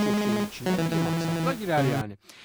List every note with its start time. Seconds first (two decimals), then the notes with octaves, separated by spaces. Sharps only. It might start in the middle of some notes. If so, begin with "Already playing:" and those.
Already playing: G#3
0.66 F#3
0.78 E3
0.91 E3
1.77 C#3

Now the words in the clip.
çok şeyin içine bir maksatla girer yani.